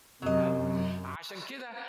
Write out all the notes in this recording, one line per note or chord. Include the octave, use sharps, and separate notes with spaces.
F#2 C3 F#3 D#5